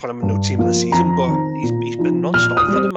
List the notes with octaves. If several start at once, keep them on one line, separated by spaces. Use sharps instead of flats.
G2
F3 A#3 F4
F2 A#5
D#3 C4
A#2
F3 D#4
A#2 F6
D#6
G3 C4